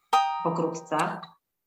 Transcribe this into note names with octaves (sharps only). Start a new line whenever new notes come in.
G5 A#5 D#6